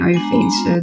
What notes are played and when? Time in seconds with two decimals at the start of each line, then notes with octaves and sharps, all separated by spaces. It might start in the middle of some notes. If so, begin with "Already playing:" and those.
0.14 G#3 B3 D4 G#5
0.23 A#5
0.33 B5
0.42 A#5
0.52 G#3 C4 F4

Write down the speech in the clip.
Ayurvedische